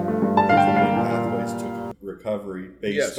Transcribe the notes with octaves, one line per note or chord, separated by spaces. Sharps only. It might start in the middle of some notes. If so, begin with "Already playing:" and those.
Already playing: G2 F3
A3
G2
G3 A5
D3 F5
G5
G3
F5
A#3
A#2
A#2
A#2